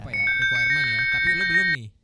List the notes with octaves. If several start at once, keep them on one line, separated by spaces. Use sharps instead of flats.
C#7
G6
G6
C#7
A#6
G6
G6
G6
A#6
G6
A#6